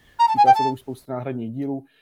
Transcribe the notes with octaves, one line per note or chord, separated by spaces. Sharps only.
A#5
A5
G#5
G5
A5